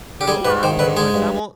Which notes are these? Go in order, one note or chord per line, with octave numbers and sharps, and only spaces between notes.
G4
G3 G#4
G#2 B4
D#3 C5
G#2 B4
G#3 G#4
G2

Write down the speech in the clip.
Pero, ¡Wow! pero nos estamos...